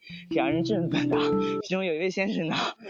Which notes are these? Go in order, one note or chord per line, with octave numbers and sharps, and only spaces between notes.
F3
E4
C3
F3
D4
A4
G3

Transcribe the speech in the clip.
挺让人振奋的。其中有一位先生呢，